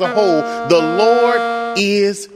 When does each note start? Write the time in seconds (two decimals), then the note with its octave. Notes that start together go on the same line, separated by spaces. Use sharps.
0.05 B3
0.13 A#3
0.79 A#3